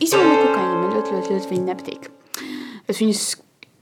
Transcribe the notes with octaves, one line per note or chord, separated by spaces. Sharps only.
C#4 A4 C5 D5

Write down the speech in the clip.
Īstenībā no kukaiņiem man ļoti, ļoti, ļoti viņi nepatīk. Es viņus